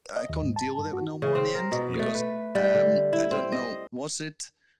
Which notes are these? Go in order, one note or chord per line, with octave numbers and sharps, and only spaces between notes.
D#5
D#2
G#2
A5
G2
F#4
C#3
C4
A#4
B2
A3
B4
G3
D3
E4
C4
D#5